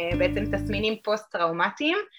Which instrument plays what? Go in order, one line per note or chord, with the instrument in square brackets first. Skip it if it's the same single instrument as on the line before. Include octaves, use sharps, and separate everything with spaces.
[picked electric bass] G#1 D4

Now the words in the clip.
בעצם תסמינים פוסט-טראומטיים.